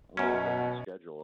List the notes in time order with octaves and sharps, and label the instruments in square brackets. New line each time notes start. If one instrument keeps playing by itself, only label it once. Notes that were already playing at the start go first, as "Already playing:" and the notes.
[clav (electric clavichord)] F#2 C#4 [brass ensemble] B2